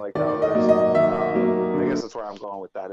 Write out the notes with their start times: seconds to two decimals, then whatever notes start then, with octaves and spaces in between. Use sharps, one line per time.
0.15 D#3 D5
0.42 D#5
0.55 F#3 A#3
0.69 D#5
0.94 D#3 E5
1.34 F#3 A#3
1.74 D3